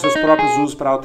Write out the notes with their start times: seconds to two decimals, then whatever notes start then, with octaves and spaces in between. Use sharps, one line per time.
0.04 C#5
0.15 D#4
0.27 D#4
0.39 G#4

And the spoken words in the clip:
seus próprios usos para alta